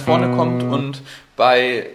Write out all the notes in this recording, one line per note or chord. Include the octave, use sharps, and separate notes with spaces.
B2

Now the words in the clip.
vorne kommt und bei